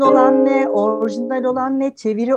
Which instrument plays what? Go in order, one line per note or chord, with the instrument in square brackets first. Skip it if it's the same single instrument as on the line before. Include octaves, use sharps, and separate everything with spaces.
[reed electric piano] D4 G#4 C5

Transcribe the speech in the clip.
olan ne, orijinal olan ne, çeviri